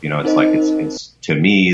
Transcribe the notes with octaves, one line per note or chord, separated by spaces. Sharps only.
C4 D#4 A#4 C5 D#5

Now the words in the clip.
You know, it's like it's it's to me.